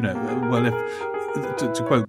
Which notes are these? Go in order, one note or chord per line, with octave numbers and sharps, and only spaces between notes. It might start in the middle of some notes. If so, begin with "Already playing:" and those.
Already playing: B3
A#3 G4
G#4
A#4
G#4
G#4 A#4
G4 A#4
G#4
A#4
B4
E4 B4
C#5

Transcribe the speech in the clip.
know, uh, well, if to, to quote